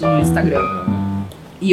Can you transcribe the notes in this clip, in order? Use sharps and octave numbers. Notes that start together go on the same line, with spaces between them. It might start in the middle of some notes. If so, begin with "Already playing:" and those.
D5 F5 D6
E2 E3
D#6 D7
G2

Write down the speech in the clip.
no meu Instagram. E